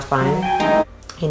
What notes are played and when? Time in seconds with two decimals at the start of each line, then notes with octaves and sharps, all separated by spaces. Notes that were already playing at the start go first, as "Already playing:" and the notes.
0.21 F#3
0.43 G5 G#5
0.60 G#3 A3 D#4 E4